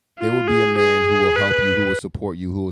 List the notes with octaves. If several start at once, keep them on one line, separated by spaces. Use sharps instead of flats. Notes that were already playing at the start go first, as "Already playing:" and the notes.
F4
G#4
G#4
B4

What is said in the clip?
there will be a man who will help you, who will support you, who will